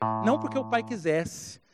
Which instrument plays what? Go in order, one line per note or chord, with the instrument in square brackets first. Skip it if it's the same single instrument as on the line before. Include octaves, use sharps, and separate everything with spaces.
[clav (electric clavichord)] A2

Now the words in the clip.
não porque o pai quisesse,